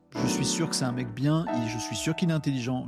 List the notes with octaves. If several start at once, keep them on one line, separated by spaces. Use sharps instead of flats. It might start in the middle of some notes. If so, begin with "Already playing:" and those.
D#3 F#3 A3 B3 D4 E4
D#4 E5 F#5 A5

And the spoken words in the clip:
Je suis sûr que c'est un mec bien. Et je suis sûr qu'il est intelligent.